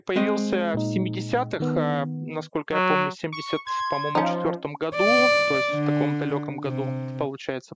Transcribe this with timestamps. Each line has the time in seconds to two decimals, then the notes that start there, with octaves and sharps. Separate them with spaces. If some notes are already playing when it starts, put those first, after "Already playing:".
0.16 G#3 C4 D#5
0.74 A#2 D#4
1.60 D#3 B3
2.73 F#3
3.33 C#6
3.67 C6 G#6
4.15 F3 C#4 D#4
4.96 D5
5.72 D3
6.65 C3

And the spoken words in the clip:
появился в 70-х, а, насколько я помню, в 70, по-моему, четвертом году, то есть в таком далеком году, получается,